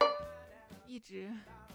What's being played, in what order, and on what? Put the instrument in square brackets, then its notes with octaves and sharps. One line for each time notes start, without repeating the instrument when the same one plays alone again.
[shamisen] D5